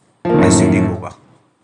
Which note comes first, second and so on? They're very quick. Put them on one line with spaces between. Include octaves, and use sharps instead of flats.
F3 A#3 D#3 F#2 A2